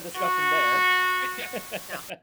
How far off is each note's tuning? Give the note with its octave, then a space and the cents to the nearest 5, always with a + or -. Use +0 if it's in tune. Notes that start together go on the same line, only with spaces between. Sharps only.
F#4 -15